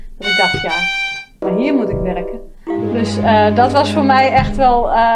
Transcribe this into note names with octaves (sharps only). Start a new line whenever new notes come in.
F#5
G5
E4 F#4 G4 B4 D5 D#5
G2 G#3 E4 G4 F5